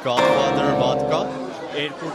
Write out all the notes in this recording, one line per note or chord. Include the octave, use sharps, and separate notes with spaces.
C#2 D3 D#3 A#3 C4 D#4 C5 D5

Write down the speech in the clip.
Godfather vodka, երկու